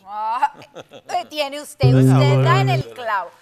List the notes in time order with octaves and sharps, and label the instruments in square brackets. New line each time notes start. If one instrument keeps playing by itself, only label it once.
[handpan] C3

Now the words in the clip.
Ah, eh, tiene usted, Eh, usted da en el clavo.